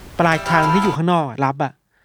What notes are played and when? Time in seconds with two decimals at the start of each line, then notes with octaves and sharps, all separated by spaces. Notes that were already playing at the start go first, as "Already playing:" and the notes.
0.32 G3 E4
0.46 C4 E4 G4 F6
0.63 F3 F#3 A4
0.82 B3 D4 B4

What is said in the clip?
ปลายทางที่อยู่ข้างนอกรับอะ